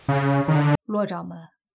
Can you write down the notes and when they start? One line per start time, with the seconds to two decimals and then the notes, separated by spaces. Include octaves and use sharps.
0.08 C#3
0.48 D#3
0.55 D3